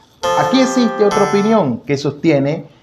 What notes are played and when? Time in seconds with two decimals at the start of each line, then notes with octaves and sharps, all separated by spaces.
0.23 F3 A4
0.53 G4
1.11 D3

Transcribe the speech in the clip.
Aquí existe otra opinión que sostiene